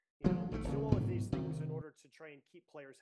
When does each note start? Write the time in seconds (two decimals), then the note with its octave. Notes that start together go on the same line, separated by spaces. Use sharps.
0.24 F3 G#3 A#3
0.52 A#1 D#3 E3 A3
0.64 D#1 D2 C#3
0.92 G#2 B2 E3 F#3
1.32 C3 D#3